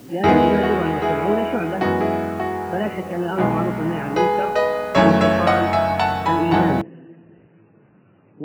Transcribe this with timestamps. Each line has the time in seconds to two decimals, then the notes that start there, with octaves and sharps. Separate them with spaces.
0.24 E2 D#3 G#3 B3 E4 G#4
0.63 F#4
1.02 E4 G#4
1.29 E4
1.81 F#2 E3 G#3 B3 F#4
2.01 E4 G#4
2.40 F#4
3.38 B1 B2 G#3
4.16 G#4 B4
4.55 B4 D#5
4.95 F#1 F#2 E3 A3 C#5 E5
5.21 C#5 E5
5.47 D#5 F#5
5.73 E5 G#5
5.99 F#5 A5
6.26 G#5 B5
6.51 F#1 F#2 E3 G#3 F#5 A5